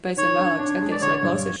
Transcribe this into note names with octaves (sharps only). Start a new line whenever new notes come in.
D#3 C#5
D4
D4
G#3
D5
D3 C#5
G2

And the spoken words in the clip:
pēc tam vēlāk skaties vai klausies